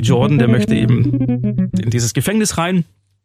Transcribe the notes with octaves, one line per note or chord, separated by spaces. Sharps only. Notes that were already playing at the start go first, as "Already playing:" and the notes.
Already playing: A2
F3
G#3
A#3
A3
G#3
A3
B2
D4
C#4
C4
B3
G#3
F#3
A2 F#3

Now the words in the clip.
Jordan, der möchte eben in dieses Gefängnis rein.